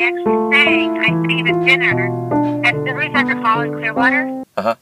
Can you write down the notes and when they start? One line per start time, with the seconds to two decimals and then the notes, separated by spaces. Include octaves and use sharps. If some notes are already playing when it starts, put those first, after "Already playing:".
Already playing: F4
0.26 A3
0.66 E4
1.08 E3
1.49 F4
1.91 B2
2.31 D4
2.73 D3
3.14 B3
3.55 D3
3.96 C4